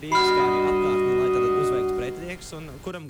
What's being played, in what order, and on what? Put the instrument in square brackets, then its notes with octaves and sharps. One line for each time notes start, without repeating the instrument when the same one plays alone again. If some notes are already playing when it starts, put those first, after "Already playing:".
[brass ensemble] G2 F#4 D#5 [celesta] B5 [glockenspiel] F6 C7